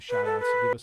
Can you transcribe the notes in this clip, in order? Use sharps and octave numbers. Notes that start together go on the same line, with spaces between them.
B4
A4
B4